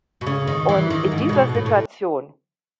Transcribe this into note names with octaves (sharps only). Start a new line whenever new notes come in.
B2
C#3
D#3
E3
D#3
G#2
C#3
B2
A2
A2